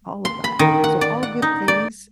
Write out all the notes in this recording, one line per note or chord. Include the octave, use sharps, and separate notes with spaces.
C6
B5
D#3
F#5
D5
F#5
D#4
D5